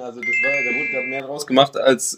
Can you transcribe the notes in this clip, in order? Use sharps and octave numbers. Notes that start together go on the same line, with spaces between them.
C7
E7
G#6
D7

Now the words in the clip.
Also das war, da wurde gerade mehr draus gemacht als.